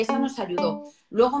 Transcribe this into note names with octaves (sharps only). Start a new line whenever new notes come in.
A#3 C#4
G#3 D4